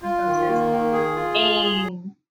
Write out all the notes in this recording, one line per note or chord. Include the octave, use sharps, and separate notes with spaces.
F4
D#3
A#3
D#3
G#4
F4
G#4
G#4